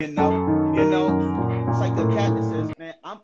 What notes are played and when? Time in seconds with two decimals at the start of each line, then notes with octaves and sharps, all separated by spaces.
0.18 F#2 A4
0.47 D#3
0.77 D#3 A#4
1.08 F#2
1.38 A#2
1.68 A#2
1.97 A2 A#4
2.27 A2
2.57 D#3